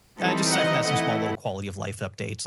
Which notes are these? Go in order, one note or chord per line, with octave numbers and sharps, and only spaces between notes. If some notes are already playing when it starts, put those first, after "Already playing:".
E3 G3 C4 D#4 A4
D#5 F#5
E3 A3 E4 D#5 F#5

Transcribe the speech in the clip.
Uh, just aside from that, some small little quality of life updates.